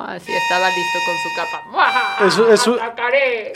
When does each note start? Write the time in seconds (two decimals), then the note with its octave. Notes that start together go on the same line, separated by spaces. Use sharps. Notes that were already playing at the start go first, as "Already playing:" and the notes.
0.29 A#5 D#7
1.87 G5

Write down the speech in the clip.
Así estaba listo con su capa. Eso- eso- ¡Atacaré!